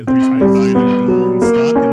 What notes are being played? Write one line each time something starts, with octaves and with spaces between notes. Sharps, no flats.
C4
G3
B3
F#3
A#3
C#4